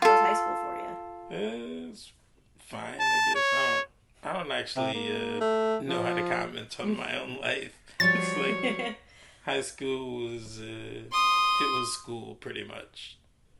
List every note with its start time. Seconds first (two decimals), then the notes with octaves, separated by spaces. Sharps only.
0.02 F4 A4
3.00 A5
3.35 C#5
4.77 C3
4.94 A#3
5.41 A3
5.89 F3
8.00 F3 G3 F#4 C#5 A6
11.12 C6 D#6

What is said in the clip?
How's high school for you? Uh, it's fine, I guess. I don't. I don't actually uh, know how to comment on my own life. It's like high school was. Uh, it was school pretty much.